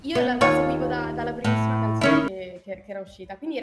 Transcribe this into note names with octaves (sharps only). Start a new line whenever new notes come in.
B3
D#2 F4 C#5
A2
D#3 C#4 E4